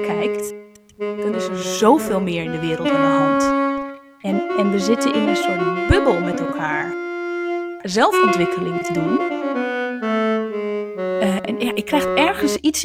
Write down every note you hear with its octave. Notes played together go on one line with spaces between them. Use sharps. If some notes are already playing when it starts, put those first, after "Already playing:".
Already playing: G#3
G#3
G#3
F#3
F#3
F#3
G#3
A3
F#3
G#3
B3
D4
C#4
D4
F4
F#4
F4
C#4
C#4
D4
F4
F4
F#4
F4
C#4
F4
D4
B3
C#4
D4
F4
F#4
F4
F#4
F#4
F4
F4
D4
F#4
F4
D4
C#4
B3
A3
G#3
F#3
G#3
F#3
G#3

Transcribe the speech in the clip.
kijkt, dan is er zoveel meer in de wereld aan de hand. En, en we zitten in een soort bubbel met elkaar zelfontwikkeling te doen. Uh, en ja, ik krijg ergens iets